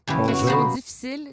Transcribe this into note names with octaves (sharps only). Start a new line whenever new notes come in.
E2 C#3 E3 G4
F#4
F#4
B2 A#3 G4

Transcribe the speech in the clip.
Bonjour. Question difficile.